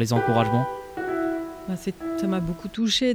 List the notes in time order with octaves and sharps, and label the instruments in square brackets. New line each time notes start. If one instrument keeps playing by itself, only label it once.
[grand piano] G4 B4
F#4
E4
E4